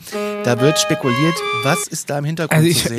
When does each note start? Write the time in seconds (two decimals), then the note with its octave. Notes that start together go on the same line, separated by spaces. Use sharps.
0.12 G#3
0.58 D#5 G#5
1.04 C#5 C6
1.39 G#4 D6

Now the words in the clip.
da wird spekuliert, was ist da im Hintergrund Also ich, zu sehen?